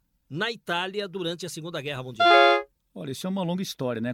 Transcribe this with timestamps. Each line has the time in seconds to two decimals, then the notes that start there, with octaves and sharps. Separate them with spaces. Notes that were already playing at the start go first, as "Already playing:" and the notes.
2.20 F5
2.24 F4
2.29 G#4
2.34 C#5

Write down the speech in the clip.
na Itália durante a Segunda Guerra Mundial? Olha, isso é uma longa história, né?